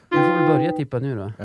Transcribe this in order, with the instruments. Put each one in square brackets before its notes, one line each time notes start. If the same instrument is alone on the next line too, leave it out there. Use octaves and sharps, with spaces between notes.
[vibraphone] D#4 B4 G5 [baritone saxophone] F4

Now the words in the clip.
Du får väl börja tippa nu då.